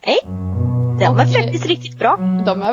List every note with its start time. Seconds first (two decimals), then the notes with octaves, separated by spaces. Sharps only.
0.23 F#2
0.55 B2
0.87 B2
2.15 F#3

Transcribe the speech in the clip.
ej. De är Och, eh, faktiskt riktigt bra. De är